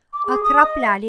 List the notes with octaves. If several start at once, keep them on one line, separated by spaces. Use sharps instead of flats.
D6
G#4
D#6
D#5
E5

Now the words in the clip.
окропляли